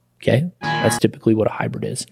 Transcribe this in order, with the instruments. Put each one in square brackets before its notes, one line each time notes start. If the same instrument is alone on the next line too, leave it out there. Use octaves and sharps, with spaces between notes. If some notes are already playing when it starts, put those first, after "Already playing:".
[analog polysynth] A#2 D#3 [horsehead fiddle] G#5 B5